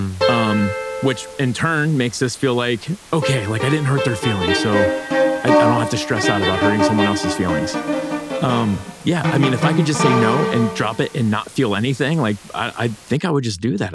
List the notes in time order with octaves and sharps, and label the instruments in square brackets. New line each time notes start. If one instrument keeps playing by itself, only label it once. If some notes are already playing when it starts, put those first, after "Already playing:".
[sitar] A4 C5
A4 C5
G4 A#4
A4 C5
F#4 A4
A4
D#4 G4
C4 D#4
C4 D#4
D4 F#4
F#4
D#4 G4
F#4 A4
G4
D4 F#4
D4 F#4
D#4 G4
D4 F#4
C4 D#4
A#3 D4
D4
C4 D#4
A#3 D4
A3 C4
G3 A#3
D#3
D3 F#3
D#3
A#3
F#3 A3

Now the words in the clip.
Um, which in turn makes us feel like, okay, like I didn't hurt their feelings. So I, I don't have to stress out about hurting someone else's feelings. Um, yeah, I mean, if I could just say no and drop it and not feel anything, like I, I think I would just do that.